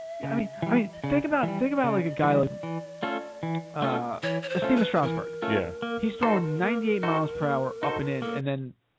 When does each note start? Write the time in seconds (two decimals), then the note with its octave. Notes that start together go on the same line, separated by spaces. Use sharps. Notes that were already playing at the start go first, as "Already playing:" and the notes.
Already playing: E5
0.23 C#3
0.62 E3 G3
0.92 D#5
1.03 C#3 D5
1.43 E3 G3
1.84 C#3
2.23 E3 G3
2.63 E3
3.03 A3 C#4 F4 A4
3.43 E3
3.82 A3 C#4 F4 A4
4.23 E3 C#5
4.43 C#5
4.49 C5
4.62 A3 C#4 F4 A4
4.76 B4
4.95 B4
5.02 E3 A#4
5.42 A3 C#4 F4 A4
5.82 A#3
6.23 D#4 F#4 A4 C5
6.63 A#3
7.03 D#4 F#4 A4 C5
7.42 A#3
7.83 D#4 F#4 A4 C5
8.22 A#3 A4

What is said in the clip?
Yeah, I mean, I mean, think about think about like a guy like uh Stephen Strasburg. Yeah, He's throwing 98 miles per hour up and in, and then